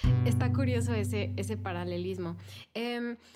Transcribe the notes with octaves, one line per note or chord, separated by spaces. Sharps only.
G2 B2